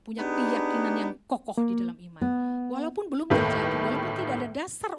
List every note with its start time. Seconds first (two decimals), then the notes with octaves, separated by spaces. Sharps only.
0.19 B3 D4 D#4 G4 G#4 B4
1.58 A#3
2.22 B3
3.30 G1 D#2 A2 D#3 B4 G6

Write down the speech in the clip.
punya keyakinan yang kokoh di dalam iman. Walaupun belum terjadi, walaupun tidak ada dasar